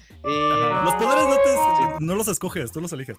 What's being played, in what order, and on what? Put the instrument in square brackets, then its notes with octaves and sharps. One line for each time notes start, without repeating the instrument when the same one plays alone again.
[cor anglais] D5
F#3
G#4
C5
C#5
D#4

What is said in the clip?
eh. Los poderes no te no los escoges, tú los eliges.